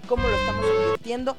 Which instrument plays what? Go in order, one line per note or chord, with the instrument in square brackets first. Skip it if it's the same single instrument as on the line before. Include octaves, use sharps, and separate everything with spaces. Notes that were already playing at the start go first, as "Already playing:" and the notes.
[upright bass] G2 [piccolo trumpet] C5
[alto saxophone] A4 [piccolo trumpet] C#5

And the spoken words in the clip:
cómo lo estamos invirtiendo.